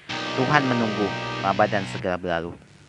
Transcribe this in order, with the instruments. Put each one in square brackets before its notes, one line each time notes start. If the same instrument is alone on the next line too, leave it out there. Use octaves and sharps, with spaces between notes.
[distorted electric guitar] B1 [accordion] A#2 D#4 G4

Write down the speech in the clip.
Tuhan menunggu Ramadan segera berlalu.